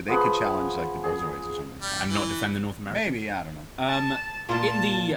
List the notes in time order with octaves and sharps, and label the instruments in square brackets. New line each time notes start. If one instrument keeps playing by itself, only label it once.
[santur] F3 B3 G#4 B4
G#4
[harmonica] G3
E3
[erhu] A5
[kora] A#2 F4 [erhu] A5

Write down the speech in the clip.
They could challenge like the Broserweights or something. And not defend the North American. maybe I don't know. Um, in the